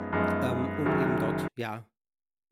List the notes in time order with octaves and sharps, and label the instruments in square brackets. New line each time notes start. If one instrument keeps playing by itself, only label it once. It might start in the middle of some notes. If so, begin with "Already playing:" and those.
Already playing: [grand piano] F#2 F3 G#3 B3 D#4
F#2 F3 G#3 B3 D#4
F#1 F#2 D#3 F#3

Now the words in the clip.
ähm, und eben dort, ja,